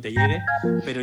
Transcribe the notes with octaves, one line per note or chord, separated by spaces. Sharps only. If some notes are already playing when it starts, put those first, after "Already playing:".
G#2 G5 A#5
F5 G#5
F3 A#3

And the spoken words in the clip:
te llegue, pero